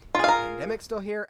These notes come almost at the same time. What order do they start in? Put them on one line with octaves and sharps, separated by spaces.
F4 G#4 F5 A#4